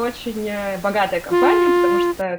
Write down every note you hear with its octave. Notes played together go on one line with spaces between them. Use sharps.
F4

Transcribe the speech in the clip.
очень э, богатая компания, потому что